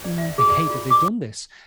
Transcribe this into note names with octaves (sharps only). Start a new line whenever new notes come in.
D5
E5
G#4
D5
F4
D6